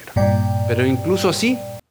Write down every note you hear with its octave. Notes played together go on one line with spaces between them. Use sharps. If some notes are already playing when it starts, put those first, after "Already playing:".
G2 A#2 D5 G5